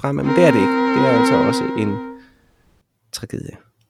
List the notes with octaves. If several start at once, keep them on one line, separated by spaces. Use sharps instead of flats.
C4 A#4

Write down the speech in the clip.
drama, men det er det ikke. Det er altså også en tragedie.